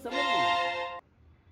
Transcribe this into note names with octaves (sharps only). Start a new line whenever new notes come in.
F4 C5 F5 A5 A#5